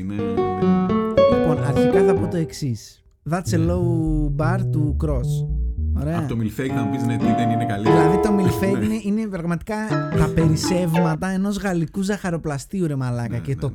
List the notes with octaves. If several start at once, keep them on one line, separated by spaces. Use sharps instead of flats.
A#3
F#4
F#3
A3
C#5
B3
B2
B3
G4
G#2
A2
E2
B2
F1
B2
D2
A#1
D3
A#1
D#2
C#3
D3 A3 B3 F4
E4 F4 G#4 A4 D#5 F#5
D3 D4 E4 D#5 E6 G#6
E3 G#3 G4
F2 A#2 D#3 G#3 E4
D4 E4 G#5
A#4 C5 C#5 F#5 A5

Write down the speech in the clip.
Είναι... Δεν είναι. Λοιπόν, αρχικά θα πω το εξής. That's a Ναι. low bar του cross. Ωραία. Από το Μιλφέη θα μου πεις ναι, τι δεν είναι καλύτερο. Δηλαδή το milfake Ναι. είναι, είναι πραγματικά τα περισσεύματα ενός γαλλικού ζαχαροπλαστείου ρε μαλάκα Ναι, και ναι, το ναι.